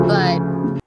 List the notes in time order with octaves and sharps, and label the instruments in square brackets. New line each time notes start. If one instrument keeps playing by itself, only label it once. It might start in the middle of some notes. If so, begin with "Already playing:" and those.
Already playing: [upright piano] D2 C#3 F3 A3
C#3